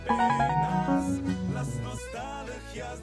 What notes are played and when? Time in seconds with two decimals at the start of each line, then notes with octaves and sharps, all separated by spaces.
0.09 A#3 G#5 B5
0.19 F#5 A#5
0.29 C#3 G#5 B5
0.40 F5 G#5
0.48 D#3 F#5 A#5
0.68 F#3
0.88 C#4
1.08 G#2
1.28 F#3
1.48 C#3
1.67 A#2